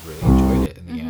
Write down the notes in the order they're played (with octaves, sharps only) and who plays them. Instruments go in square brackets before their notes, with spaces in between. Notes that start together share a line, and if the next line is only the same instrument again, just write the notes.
[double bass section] C2